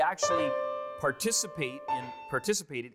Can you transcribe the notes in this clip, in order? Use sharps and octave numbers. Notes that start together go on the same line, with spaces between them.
D5
C5
D5
A5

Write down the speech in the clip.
actually participate in, participated